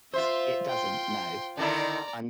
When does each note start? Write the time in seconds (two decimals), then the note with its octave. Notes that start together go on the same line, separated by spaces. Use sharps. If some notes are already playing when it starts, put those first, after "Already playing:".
0.13 F4 C5 E5
0.68 G5 C6
1.57 D3 D#3 E4 D5 A#5